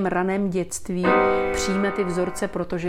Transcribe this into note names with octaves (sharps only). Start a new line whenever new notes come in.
G3 B3 D#4 C5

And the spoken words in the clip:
raném dětství přijme ty vzorce, protože